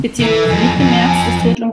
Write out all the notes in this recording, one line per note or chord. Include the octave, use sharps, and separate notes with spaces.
E3 A4
F2 G#5
F2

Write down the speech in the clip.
beziehungsweise Mitte März. Das Triathlon